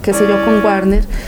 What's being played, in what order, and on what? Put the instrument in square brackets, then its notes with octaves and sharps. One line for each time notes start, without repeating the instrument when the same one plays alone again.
[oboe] C#4 [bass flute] E4 [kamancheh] D5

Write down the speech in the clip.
qué sé yo, con Warner,